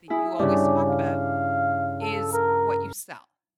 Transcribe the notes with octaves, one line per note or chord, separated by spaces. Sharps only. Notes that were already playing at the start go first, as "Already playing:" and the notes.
E4 G#4
G2 C#3 D5
F5
A4
A#4